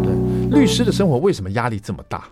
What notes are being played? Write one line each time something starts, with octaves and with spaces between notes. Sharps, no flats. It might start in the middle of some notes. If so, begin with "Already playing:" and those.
Already playing: B1 B2 F#3 A3 C#4 F#4
A4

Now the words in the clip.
对，律师的生活为什么压力这么大？